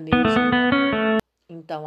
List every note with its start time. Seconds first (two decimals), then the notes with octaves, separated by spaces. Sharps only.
0.13 B3
0.25 A3
0.36 B3
0.52 B3
0.72 C#4
0.93 A3